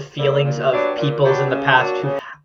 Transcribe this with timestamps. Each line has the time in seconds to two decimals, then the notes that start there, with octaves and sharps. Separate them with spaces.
0.18 D3 G3 A#3
0.43 A#2
0.70 F#3 B3 D4 G4
0.97 A#2
1.23 F#3 B3 D4 G4
1.49 C#3
1.75 F#3 A#3 D4 F#4
2.03 C#3